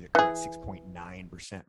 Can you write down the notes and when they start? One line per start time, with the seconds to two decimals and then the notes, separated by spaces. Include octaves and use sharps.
0.15 E3 G#4